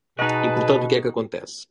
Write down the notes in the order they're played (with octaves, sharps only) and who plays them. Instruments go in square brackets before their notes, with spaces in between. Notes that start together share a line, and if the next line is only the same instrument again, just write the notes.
[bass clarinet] B2 [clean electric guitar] D#4 F#4 [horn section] G#4 B4 A5 [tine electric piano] D#5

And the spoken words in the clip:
e, portanto, o que é que acontece?